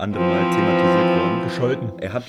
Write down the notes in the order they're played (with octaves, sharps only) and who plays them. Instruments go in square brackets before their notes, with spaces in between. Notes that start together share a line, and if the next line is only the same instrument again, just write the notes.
[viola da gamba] E3 F3 C4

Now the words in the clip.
andere Mal thematisiert worden. Gescholten. Er hat